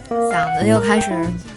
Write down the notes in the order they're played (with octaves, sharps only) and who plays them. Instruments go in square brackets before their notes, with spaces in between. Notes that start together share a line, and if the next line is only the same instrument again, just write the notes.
[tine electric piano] A#3
F5
F#5
A2
A#4
G5
E4
A#1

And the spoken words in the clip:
嗓子又开始